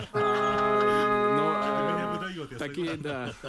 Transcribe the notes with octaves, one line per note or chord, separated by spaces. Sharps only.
G#3 G#4 D#6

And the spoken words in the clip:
А, Но Это меня выдает, я Такие, да,